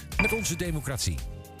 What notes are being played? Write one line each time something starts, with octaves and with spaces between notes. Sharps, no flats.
D7